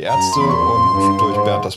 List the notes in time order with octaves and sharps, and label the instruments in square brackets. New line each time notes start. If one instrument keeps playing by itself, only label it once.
[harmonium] F#2 [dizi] A#5
[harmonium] E2 [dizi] C6
[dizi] B5
C#6
[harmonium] F2 [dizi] C6
[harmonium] F2
F#2
G2
G2
G#2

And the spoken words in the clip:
Ärzte und durch Bernd das